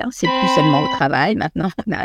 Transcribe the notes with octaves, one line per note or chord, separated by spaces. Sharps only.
C4 B5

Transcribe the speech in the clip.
Hein, c'est plus seulement au travail maintenant,